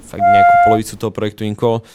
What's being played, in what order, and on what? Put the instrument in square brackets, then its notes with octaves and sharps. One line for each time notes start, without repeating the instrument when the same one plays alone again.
[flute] F5